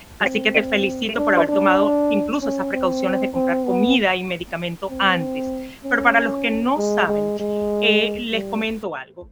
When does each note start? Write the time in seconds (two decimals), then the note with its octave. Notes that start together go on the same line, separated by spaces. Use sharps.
0.23 C4
1.17 D4
1.48 D4
2.41 C#4
2.73 C4
3.35 C4
3.66 B3
4.90 C4
5.84 C#4
6.76 G#3
7.07 G#3
7.39 G#3
8.32 G3